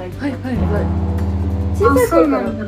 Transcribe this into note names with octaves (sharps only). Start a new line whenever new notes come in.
E2 G2 E3